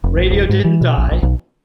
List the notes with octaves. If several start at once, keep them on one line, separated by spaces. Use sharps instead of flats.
F1
A1
D1
G#2
E3
B2
A#1
A#1
B1